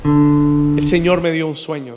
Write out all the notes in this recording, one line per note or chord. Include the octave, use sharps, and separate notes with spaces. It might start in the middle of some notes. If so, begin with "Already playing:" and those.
D3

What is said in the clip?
el Señor me dio un sueño.